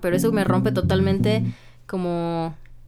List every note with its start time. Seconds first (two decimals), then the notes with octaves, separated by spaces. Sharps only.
0.11 C#3 F3 A#3 C#4
0.47 B2 G3 C4
0.83 F#2 C#3 F3
1.19 A#2 F#3 B3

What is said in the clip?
Pero eso me rompe totalmente como